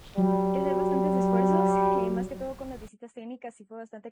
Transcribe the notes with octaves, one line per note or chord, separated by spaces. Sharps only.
F#3 G3